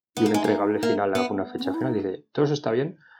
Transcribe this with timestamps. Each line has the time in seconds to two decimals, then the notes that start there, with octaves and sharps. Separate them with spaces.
0.17 B3 D#4
0.26 A#3
0.34 G#3
0.44 A#3
0.83 A#3
1.15 B3
1.59 B3
1.64 C#4
1.74 E4
1.81 D#4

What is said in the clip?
y un entregable final a una fecha final. Dice, todo eso está bien,